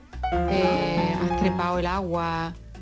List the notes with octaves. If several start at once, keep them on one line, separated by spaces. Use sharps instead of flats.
F#5
F3 F5
G5
G#3
G#5
D3
G#5
F#2 A5
F3
G#5
F#2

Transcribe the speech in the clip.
Eh, has trepado el agua